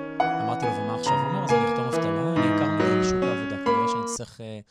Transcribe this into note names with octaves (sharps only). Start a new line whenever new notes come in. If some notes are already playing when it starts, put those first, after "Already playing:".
Already playing: D#3 C#4
E3 F#5
B3 G#5
C#3 A#5
A#3 G#5
E3
G#2
F#3
C#4
A#3 B5